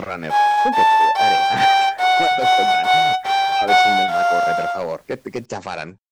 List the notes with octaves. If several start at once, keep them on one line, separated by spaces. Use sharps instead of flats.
G#5
A5
G5
G5
F#5
F#5
F#5
G5
F#5
F5